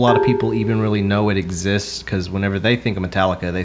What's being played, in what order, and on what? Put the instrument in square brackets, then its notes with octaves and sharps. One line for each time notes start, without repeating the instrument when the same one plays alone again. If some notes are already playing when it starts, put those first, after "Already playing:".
[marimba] F4 G4 G#4 A5 A#5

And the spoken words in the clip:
lot of people even really know it exists because whenever they think of Metallica, they